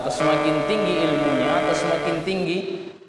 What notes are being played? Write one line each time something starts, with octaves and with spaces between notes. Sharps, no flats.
D3 D#4